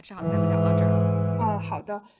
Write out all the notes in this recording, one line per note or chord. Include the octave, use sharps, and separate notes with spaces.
G#2 E3